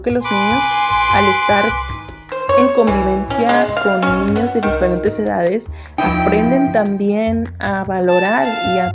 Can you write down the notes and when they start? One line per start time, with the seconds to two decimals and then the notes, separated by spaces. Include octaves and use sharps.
0.24 B4 G#5 C6 D6
2.32 C5
2.49 C#5
2.87 E3
3.30 C#4
3.49 G#3
3.77 F5
4.02 C#4
4.36 B3
4.63 D#3
5.98 F3 D#4 E4 B4 G5
8.09 A5
8.43 F5